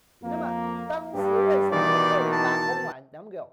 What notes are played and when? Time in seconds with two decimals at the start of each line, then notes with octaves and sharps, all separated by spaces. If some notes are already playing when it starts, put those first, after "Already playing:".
0.22 F2 A#3
1.13 G2 G4
1.72 B2 D#3 E3 D5
2.32 A5